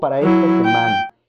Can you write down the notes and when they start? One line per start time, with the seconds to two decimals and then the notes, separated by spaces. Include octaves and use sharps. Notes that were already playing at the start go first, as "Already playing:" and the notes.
0.22 F#3 E4
0.65 G5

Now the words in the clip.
para esta semana.